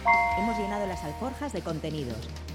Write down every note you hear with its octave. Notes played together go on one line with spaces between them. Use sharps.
F5 A#5 C#6 C7